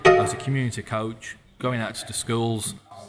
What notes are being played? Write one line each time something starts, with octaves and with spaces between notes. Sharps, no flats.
F#4 A4 D#5 F5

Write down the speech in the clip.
I was a community coach, going out to the schools.